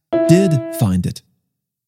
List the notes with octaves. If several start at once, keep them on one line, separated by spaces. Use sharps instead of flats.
E4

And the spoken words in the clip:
did find it.